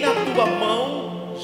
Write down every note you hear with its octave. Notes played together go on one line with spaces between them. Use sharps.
G2 A#4
G#4
G2 G4
F#4
G#2 F4
G#2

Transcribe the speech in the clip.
na tua mão